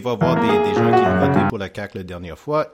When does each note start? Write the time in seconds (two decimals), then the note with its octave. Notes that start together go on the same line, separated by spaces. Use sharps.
0.21 E2
0.36 A#3
0.49 G#4
0.76 A#2
0.93 F#4
1.06 F#2
1.22 C#3
1.36 G2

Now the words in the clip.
va y avoir des, des gens qui ont voté pour la CAQ la dernière fois